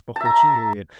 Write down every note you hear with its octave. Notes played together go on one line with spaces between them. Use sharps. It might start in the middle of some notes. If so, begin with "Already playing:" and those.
E5 A5 A#5